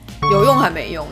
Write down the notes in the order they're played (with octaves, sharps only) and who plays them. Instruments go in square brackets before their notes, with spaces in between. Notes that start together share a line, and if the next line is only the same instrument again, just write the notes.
[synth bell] D3 C#6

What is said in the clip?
有用还没用？